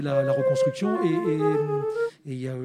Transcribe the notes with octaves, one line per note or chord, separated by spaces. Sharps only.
C#5
C#5
C5
C5
F#4
F4
F4
A4
G#4
A4
G#4
A4
A#4